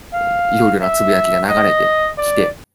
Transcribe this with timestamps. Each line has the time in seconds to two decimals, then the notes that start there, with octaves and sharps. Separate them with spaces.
0.13 F5
0.81 E5
1.49 D#5
2.17 D5